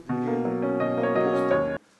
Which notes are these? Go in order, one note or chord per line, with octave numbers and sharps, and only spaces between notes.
B2
A#3
F#3
C#4
B2 D#5
A#3
C#5
F#3 D#5
C#4
D#2 C#5